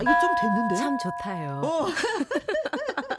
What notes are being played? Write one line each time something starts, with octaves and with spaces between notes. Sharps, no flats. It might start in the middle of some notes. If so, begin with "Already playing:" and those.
F5 B5 G#6